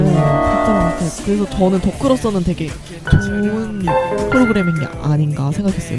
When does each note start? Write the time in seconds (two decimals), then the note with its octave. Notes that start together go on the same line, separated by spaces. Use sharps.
0.12 A#3 D4 F#4 D#5 E5
3.07 F#6
3.87 C5 A5
4.11 G#3
4.32 F6 C7